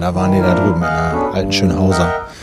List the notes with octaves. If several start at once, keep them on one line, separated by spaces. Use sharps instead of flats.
D#3 E3
A#2 F3 D4 E4 A#4
G#4 D#5 F5 F#5
B3 C#4 D4 F#4 A4 B4
G2
A#4 D#5 E5 F#5 G5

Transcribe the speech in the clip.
Da waren die da drüben in der alten Schönhauser.